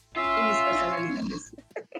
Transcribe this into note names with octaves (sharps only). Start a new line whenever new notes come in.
C#4 F4 E5 C6 E6
C#5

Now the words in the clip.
y mis personalidades.